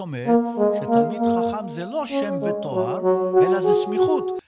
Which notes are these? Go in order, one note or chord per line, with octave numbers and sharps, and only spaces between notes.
A#3
G#3
A#3
A#3
C#4
G#3
F#3
F#3
F#4
G#4
F#4